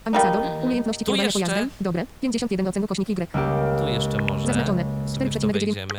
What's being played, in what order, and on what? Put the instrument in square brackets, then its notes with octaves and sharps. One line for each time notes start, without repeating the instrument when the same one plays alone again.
[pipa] G3 A#3 D#4
[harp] C#2 A#3 G4